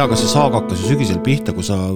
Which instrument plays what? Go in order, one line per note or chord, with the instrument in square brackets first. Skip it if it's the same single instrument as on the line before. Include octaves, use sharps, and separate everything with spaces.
[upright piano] B3
A3
B3
A3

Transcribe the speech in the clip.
jaa, aga see saag hakkas ju sügisel pihta, kui sa